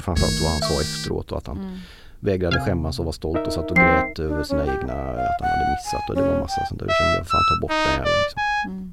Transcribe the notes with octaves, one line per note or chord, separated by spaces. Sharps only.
G1 D#3 A3 C#5
G4 E5 C#6
C3 F5 G#5
D#4 A#4 E5
F3 C4 C7
D4
C#4
G4
E5
F5
F#5
G#5
C#4
G5
E5
E6
D#4
D5
G#5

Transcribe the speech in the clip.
Framförallt vad han sa efteråt och att han Mm. Vägrade skämmas och var stolt och satt och grät över sina egna, att han hade missat och det var massa sånt där. Då kände jag fan ta bort den jäveln liksom. Mm.